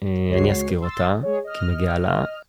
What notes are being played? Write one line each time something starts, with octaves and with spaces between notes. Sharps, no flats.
C#2 G#3 F#4 C#5 C7
C6 E6 A6
G#3 G#4 C#5
D#5 F6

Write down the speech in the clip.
אני אזכיר אותה, כי מגיעה לה.